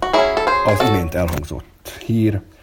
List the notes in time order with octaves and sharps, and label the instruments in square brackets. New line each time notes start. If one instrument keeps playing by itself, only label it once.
[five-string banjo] F#4
F#3 C#4 E4 G#4
A4
G#4 C5
G#4
F#4 A4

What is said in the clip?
Az imént elhangzott hír